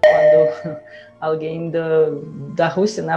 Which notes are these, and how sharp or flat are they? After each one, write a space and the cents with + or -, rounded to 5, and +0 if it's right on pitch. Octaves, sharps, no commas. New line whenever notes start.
D#5 -40